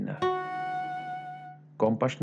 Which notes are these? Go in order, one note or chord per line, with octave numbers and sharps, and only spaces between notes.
F#4 F#5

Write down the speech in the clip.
না। কম্পাস